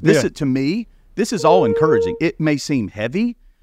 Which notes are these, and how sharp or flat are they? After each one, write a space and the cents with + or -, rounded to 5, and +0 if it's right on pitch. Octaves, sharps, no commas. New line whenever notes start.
A#4 -25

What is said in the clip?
This Yeah. to me, this is all encouraging. It may seem heavy,